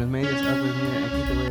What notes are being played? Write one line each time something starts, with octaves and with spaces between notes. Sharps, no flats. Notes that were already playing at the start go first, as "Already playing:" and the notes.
C#4